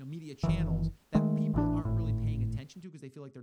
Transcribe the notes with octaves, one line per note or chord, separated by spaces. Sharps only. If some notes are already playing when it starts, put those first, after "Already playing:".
F#1 D#3 E3
D#3 G#3 A3
G#1 A2 E3 D4
G#1 A2